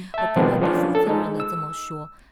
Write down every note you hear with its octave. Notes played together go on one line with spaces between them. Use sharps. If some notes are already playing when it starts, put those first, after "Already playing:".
E5 A5
B2 D#3 F3 G#3 B3 C4
F3 C#4 D4 F4
A4
G#3 D#4
E6